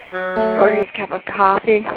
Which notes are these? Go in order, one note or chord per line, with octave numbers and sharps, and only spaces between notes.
F#3
A3
G3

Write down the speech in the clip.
Orders a cup of coffee.